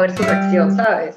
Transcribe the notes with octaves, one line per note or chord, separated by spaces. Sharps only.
F#3
E4
G3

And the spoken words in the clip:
ver su reacción, ¿sabes?